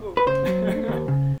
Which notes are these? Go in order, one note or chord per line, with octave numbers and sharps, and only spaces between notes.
B4
C#3 C5
F#3
A3
D#2
C#3